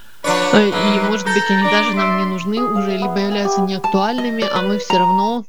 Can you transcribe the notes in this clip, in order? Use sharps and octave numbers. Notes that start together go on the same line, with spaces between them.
F3 D4 B4 C#5
G#2 F#3 A#3 B4
A4 A#5 G6
D4 D6 D7
E5 C6
G#4
F5
E5
B3
G#5
G4
A5
D#5
D5
B4
A#5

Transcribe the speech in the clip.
Э, и, может быть, они даже нам не нужны уже, либо являются неактуальными, а мы все равно